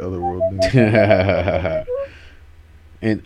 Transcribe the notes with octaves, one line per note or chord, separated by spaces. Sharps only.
G5
E5
E5
D#5
E5
E5
D#5
C#5
C#5
D#5
B4
C#5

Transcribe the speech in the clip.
Otherworld news. In